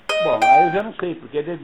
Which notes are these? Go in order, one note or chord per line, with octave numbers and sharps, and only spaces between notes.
D#5
G5